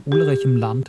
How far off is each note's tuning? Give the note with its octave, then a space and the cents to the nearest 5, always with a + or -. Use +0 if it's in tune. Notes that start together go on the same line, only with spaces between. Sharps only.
G4 +15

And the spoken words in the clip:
Ulrich im Land